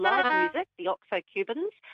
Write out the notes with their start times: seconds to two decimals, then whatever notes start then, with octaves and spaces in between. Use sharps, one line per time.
0.04 F#4
0.11 G4
0.17 F#4
0.23 B3
0.30 D#4